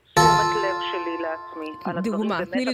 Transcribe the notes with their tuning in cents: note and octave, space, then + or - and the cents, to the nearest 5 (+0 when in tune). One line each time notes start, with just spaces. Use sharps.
F4 +0 A4 -5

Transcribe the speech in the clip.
תשומת לב שלי לעצמי. דוגמה, תני לי.